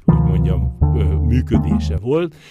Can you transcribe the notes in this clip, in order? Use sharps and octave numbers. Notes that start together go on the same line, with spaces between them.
C#2 B2 D#3 F3
D#2 D3
D#2 D3 A3 B3
G#3 A#3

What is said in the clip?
hogy mondjam, működése volt.